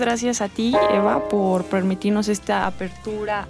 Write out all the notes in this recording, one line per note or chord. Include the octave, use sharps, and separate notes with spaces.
D#4 G#4 C5 D5